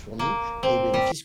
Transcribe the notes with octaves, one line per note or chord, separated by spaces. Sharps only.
A#3
C4
G3